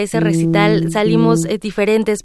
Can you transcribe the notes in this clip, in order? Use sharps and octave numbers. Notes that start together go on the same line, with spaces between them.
E3
E3